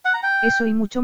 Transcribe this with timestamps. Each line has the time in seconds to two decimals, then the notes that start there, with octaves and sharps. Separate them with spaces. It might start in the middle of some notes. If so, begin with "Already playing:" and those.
0.05 F#5
0.14 A#5
0.23 G5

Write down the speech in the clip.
Eso y mucho